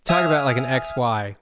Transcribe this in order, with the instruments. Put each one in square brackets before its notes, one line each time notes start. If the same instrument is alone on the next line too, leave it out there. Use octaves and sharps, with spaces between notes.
[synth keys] E5 G#5 D#6 F6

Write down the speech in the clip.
talk about like an XY,